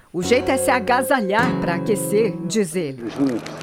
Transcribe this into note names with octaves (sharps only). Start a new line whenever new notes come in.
F#2 C#4 F#4 C5
F#2 C#3 E3 F#3 G#3